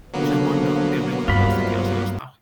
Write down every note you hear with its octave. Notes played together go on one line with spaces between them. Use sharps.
D3 F3 F#3 A#3 B3
C2 G2 F4 B5